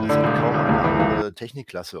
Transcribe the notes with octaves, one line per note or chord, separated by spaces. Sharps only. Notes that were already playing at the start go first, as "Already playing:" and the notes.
Already playing: A2
D3 D5
E1
E1
E1
C#2
E3
E3